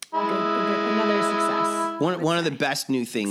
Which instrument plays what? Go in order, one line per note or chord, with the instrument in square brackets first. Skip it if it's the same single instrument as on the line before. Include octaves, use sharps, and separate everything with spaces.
[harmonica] G#3 E4